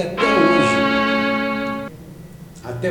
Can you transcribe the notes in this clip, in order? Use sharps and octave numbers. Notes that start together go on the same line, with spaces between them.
A3 C#4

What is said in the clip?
até hoje. Até